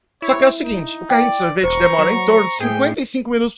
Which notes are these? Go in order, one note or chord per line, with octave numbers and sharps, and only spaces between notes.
E4 C#5
D#4
D5 G5
E1 C5 A#5 C#6
F#3
A2 G#4 G5